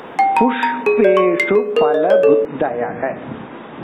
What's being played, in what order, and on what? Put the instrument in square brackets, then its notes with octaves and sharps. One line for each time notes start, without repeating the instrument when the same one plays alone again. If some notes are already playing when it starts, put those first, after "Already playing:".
[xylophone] G5
A#5
A#5
G#4
D5
C#6
C7
G#4
A#4
D#5
C#5
A4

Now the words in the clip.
புஷ்பேஷு பல புத்தயக.